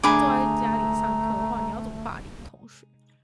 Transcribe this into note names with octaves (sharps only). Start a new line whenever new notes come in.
D2 A3 D4 G#4 A#5 B5 D6